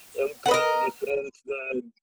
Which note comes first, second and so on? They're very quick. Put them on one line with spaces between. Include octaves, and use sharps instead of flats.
F#5 B4 D#5 A#4